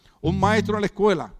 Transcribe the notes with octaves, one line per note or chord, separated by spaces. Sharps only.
F2 D3
G#2 F#3 A3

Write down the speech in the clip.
un maestro en la escuela